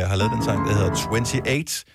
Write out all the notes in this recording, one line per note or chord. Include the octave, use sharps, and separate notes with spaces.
D2 A#5
C#3 E3 A3
D2 C6
C#3 E3 A3
F1 B5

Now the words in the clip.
har lavet den sang, der hedder 28.